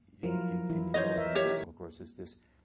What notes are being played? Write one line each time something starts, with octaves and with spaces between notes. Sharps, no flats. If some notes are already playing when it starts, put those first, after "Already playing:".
F3 F#3 E4 F4 A#4
E3 E4
C5 C#5 D#5
A#4 E5
G4 C#5